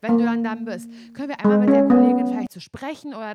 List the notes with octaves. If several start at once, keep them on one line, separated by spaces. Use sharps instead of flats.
A#3
G#3
C#4
B3